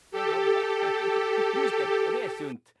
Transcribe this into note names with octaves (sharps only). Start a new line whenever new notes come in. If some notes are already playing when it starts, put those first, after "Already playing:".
G4 A4